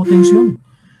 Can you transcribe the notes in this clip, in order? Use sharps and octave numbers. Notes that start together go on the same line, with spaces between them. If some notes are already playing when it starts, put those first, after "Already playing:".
F4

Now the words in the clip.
o tensión.